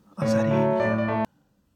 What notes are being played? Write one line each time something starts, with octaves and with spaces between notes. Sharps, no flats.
A2 C#5
F#3 A3
A2 D5
D5
A3